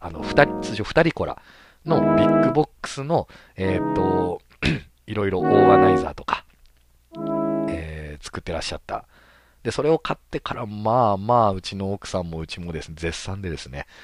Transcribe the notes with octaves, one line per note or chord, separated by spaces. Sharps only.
G#2 F#3 A#3 D#4
D#3 G#3 B3 E4
C#3 E3 G#3 D#4
D#3 A#3 C#4 F#4
D#3 G#3 C#4 E4